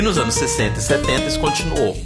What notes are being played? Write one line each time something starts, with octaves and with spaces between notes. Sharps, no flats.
A#3
A#4
A#2
D4
C5
D#4
G#5
B4
A#3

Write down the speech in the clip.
nos anos 60 e 70 isso continuou.